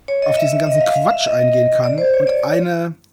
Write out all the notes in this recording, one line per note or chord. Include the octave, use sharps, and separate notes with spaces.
C#5
D#5
E5
E5
D#5
F5
F5
E5
D#5
D5
C5
C#5
D5
C#5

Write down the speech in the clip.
auf diesen ganzen Quatsch eingehen kann und eine